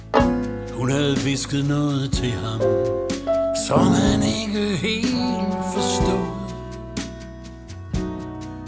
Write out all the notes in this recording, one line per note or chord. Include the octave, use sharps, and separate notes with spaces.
B3 C#4 C#5
F4 G4 C5
E5
D#2 A2 C#3
F#3 G3 A5
B3 G4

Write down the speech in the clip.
Hun havde visket noget til ham Som han ikke helt forstod.